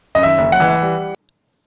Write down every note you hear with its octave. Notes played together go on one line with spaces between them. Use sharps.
F#2 D#5
E5
F#1
F#5
E3
G3